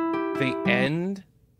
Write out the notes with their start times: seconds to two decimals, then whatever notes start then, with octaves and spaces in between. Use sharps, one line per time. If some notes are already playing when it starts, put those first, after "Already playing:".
Already playing: E4
0.13 G4
0.35 E4
0.65 G3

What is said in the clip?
the end